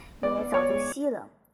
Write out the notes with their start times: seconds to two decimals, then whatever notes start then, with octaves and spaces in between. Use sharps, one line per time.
0.23 B3 D5
0.38 B3
0.54 B3 C#5
0.69 G#3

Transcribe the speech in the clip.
也早就熄了。